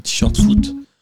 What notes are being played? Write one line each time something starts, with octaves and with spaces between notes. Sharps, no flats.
D1 F4
G#3 A3
C#4